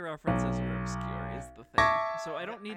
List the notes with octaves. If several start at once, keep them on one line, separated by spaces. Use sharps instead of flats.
B1
E5 A5 C#6 D6 G#6 A#6